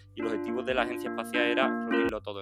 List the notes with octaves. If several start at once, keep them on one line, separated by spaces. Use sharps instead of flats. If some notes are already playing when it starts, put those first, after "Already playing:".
D4 F4
A#3
D4 F4
A#3
D4 F4
A#3
C#4 F4 A#4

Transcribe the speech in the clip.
Y el objetivo de la agencia espacial era reunirlo todo.